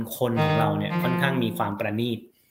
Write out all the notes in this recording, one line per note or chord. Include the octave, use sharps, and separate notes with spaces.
D#3
F3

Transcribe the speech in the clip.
คนของเราเนี่ยค่อนข้างมีความประณีต